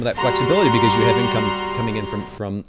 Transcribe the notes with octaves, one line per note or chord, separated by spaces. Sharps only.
G3 F#4 A#5 C6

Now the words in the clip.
of that flexibility because you have income coming in from from